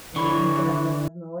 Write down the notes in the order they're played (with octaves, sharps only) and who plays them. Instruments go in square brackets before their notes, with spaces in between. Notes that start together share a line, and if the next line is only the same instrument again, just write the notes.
[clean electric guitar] D3 [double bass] E3 [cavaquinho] C#5 B5 C#6